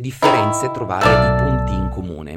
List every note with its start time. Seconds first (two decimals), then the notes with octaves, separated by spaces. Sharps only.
0.22 D#3 D#4 E4
1.01 B1 A3 A#3 D5 A5 E6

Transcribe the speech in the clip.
differenze trovare i punti in comune.